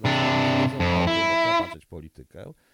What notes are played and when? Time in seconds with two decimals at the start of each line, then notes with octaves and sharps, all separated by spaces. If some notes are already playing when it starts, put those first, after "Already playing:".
0.05 C3 D4
0.80 F2
1.07 E4